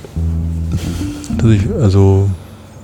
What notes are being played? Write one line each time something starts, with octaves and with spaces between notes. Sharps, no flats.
E2
D4
F1 G#2 G#3 A#3